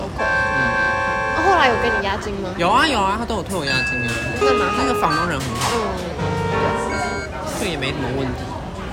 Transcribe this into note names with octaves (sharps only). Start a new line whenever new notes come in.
C5 C#5 G5 A5
G#6 E7
G#4 D#6 D#7 F7
D6 G6
C#6
G2 D3 F3 A#4
G3 A3 C4
F6 G6 C#7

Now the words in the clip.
OK，嗯。后来有给你押金吗？有啊有啊，他都有退我押金啊。那蛮好。那个房东人很好。嗯，对啊。这也没什么问题。